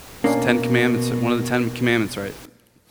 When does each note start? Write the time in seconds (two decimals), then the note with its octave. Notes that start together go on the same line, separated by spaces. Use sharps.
0.24 B2 A#3 C#4 D4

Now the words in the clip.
It's Ten Commandments, one of the Ten Commandments, right?